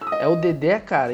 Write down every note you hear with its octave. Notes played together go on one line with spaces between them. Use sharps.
E6
D#6
D#5